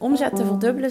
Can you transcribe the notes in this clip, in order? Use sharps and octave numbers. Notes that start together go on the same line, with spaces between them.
B3
G3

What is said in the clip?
omzet te verdubbelen,